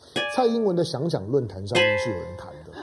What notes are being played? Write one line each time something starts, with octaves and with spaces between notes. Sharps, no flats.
D5 G#5
C5 G#5 A5 B5